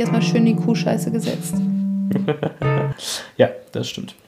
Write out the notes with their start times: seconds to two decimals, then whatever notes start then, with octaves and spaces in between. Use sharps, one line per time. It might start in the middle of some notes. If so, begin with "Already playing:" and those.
0.04 D3 D#3 F3
1.53 G3
2.62 C#3 D#4 A4